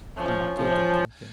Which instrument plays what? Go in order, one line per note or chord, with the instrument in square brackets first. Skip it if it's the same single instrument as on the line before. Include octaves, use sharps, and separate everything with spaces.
[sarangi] F3 [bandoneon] C#4
[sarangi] F3